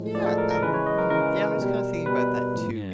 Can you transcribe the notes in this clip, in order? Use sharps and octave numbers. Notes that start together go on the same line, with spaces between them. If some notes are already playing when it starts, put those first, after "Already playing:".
Already playing: A2 F3 G#3
A2 F3 G#3 D5
A4
A#4
A#4
C#3 E3 G#3 B4
C#5
D#5
A#4
C#3 E3 G#3 A#4
B2 G3
B2 G3 B4
A2 F3